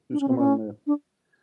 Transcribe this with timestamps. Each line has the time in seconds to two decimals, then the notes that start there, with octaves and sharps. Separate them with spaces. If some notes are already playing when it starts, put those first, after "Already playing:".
0.12 D4
0.20 C#4
0.29 C4
0.38 C#4
0.87 D4